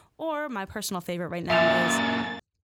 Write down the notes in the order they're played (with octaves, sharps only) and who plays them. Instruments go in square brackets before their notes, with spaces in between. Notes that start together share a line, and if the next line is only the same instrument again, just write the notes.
[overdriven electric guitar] F#2 A#2 [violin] A#3 A6 [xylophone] E5 F7